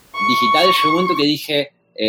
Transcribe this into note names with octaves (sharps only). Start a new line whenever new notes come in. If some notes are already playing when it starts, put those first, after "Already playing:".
C#6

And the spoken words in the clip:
digital, llegó un momento que dije,